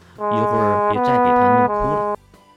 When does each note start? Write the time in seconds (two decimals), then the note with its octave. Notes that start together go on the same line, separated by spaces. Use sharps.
0.20 G#3
0.94 B3
1.68 G#3